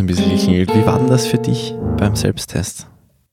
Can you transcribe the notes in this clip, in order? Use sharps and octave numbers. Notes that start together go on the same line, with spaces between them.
G3 G#3 C4
B2 A#3 A4
G#1 D#2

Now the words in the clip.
ein bisschen geklingelt. Wie war denn das für dich beim Selbsttest?